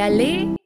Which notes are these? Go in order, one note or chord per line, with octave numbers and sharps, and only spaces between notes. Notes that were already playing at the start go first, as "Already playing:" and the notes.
Already playing: E4
C2 C3 E3 G3